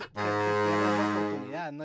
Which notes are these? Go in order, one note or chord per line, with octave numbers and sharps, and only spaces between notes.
G#2